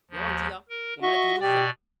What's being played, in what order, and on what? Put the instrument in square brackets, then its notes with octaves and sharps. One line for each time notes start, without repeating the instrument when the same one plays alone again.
[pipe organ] D#2 F3
A#4
[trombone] F#4 [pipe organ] D#5 E5 C#6
[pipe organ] B2 D5 [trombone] G4